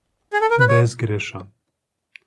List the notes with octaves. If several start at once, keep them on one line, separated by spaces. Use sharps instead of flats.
G#4
A4
A#4
B4
C#5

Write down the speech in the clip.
bezgrešan,